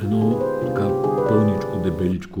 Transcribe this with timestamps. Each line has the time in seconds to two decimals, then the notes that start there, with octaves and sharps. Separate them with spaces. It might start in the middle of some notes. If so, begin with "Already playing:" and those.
0.03 F4
0.12 G4
0.20 D3 G#3 B3 D#4 G#4
0.31 B4
0.41 C5
0.61 C3 G3 B3 D4 F4
0.76 G4
0.89 G4
1.04 D3 G3 D4 G#4
1.18 B4
1.26 D5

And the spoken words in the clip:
едно така пълничко, дебеличко